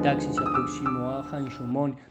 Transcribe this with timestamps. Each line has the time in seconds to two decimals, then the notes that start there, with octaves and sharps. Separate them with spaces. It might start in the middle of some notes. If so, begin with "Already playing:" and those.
Already playing: D#2 D3 F3 G#3 B3
0.37 E6
0.46 D#6
0.54 D6 E6
0.86 D6 E6